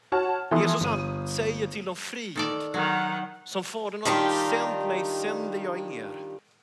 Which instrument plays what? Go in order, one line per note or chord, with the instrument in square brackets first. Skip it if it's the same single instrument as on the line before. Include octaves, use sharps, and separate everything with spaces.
[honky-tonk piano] F#4 C#5 F#5 A5 F6
E3 F3 B3 A4 C6 D#6
G1 D#7
[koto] D#3 A4 D5
[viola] D#3 F#5 [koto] F#3
[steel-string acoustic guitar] D#3 G3 D4 D#4 F4 G4